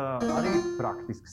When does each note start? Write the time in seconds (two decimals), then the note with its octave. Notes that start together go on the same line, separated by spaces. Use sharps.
0.21 A#3
0.29 D#4
0.37 A#3
0.45 G3
0.53 F4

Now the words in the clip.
arī praktiskas.